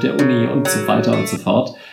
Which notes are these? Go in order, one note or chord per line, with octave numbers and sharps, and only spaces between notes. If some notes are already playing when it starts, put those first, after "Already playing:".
Already playing: A#4
C#3
F#3
A3